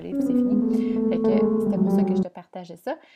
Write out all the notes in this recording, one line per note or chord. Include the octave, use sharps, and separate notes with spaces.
C#4
C4
B3
G#3
A3
A3
A3
G#3
G3
F#3
G3
F#3